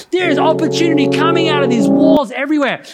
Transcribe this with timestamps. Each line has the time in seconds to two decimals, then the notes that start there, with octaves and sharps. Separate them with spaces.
0.21 C#3 F#3 C#4 F#4 A4
1.76 E3 G3 C#4